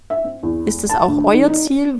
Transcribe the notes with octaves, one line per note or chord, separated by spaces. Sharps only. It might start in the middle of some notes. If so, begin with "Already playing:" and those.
E5
C4
E2
A5
D2
D#3
D#4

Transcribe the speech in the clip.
ist es auch euer Ziel?